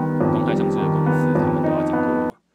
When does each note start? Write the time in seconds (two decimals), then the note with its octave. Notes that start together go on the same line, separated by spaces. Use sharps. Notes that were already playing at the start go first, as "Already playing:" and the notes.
Already playing: D#3 G3 B3
0.21 F2
0.49 G3
0.78 D#3
1.06 B3
1.35 F2
1.64 D#4
1.93 B3